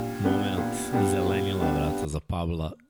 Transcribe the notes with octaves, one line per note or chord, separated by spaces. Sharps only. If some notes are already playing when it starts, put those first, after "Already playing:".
Already playing: A#2 G3 D4 G4
G3 B3 D4 G4
A#2
G3 B3 D4 G4
A#2
G3 B3 D4 G4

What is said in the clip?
moment zelenila vrata za Pabla,